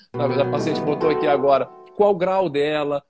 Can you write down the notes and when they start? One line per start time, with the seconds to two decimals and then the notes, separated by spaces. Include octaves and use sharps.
0.14 B2 B3 F#4 B4
0.29 D#3
0.43 F#3
0.57 E3 G3 A3 D#4
0.72 B3
0.87 B3
1.00 C4 F#4 A4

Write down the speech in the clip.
da, da, paciente botou aqui agora, qual o grau dela?